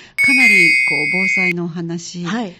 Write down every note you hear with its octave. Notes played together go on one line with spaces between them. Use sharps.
C#7
D#7
C7
C#7